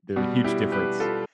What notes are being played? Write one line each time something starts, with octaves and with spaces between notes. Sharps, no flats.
B2 G3 B3
E4 G4
G4 B4
F4 A4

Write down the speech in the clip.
There's a huge difference